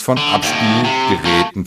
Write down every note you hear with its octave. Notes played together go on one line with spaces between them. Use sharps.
D3
D#2 A2
C3
A3 A#3